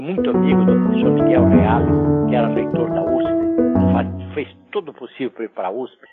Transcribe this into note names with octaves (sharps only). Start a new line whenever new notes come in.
B3
F#3
F#3
B3
A3
D3
E4
F#2
E2
D3
D3
D3
A3
D4
F#4
E3
E4
E4
E4
E4
B3
F#2